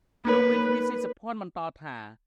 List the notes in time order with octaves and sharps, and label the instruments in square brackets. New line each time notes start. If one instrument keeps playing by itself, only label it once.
[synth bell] A#3 D#4 A#4 C#5 [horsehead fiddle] B4